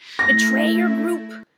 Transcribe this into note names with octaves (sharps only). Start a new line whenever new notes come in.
A3 E4 A#6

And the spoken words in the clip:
betray your group